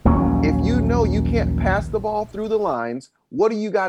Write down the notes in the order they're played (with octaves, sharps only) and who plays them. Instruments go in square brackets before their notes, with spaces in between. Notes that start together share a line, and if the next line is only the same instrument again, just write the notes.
[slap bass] A#1 D#2 F#3 C#4